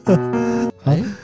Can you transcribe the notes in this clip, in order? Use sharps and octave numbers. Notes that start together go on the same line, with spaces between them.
B2
A#3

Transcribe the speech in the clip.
哎，